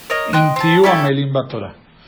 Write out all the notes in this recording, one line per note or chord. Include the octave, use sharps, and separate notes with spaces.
A#4 C#5 D#5
D#5 G5 C6 F#6
C4 A5
C#4 E4 G4 A4